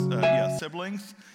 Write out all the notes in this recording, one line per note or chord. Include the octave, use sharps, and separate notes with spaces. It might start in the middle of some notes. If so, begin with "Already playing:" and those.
Already playing: C#3 F#3
E5 G#5